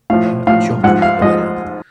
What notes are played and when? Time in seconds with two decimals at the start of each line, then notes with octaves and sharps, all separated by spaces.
0.10 A2 F3 F5
0.47 A2 F3 F5
0.83 G#2 F3 F#5
1.02 F5
1.21 G#2 F3 D#5